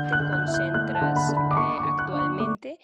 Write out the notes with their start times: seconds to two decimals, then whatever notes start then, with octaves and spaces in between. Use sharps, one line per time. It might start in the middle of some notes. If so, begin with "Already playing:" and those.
Already playing: D3 G6
0.12 F#6
0.20 D3
0.33 F#6
0.47 E4
0.54 G6
0.74 A3 F#6
0.95 A5
1.01 D3
1.16 B5
1.29 D3
1.37 B5
1.51 D6
1.57 D3 C#6
1.78 D6
1.85 D3
1.99 F#6
2.12 D4
2.19 C#6
2.40 A3 D6